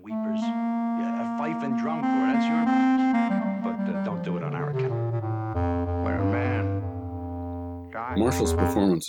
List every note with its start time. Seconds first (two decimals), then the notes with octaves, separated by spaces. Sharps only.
0.10 A3
0.42 A#3
1.70 A#3
2.02 C4
2.34 A#3
2.66 C4
2.98 C4
3.13 A#3
3.30 G3
3.41 A3
3.46 G3
3.62 A#3
3.78 G3
3.94 G3
4.10 F3
4.26 F3
4.42 D3
4.58 D3
4.73 C3
4.89 A#2
5.12 A#2
5.22 A2
5.54 F2
5.86 F2
6.18 G2
6.81 F2
8.10 F2
8.25 F2
8.42 E2
8.57 F2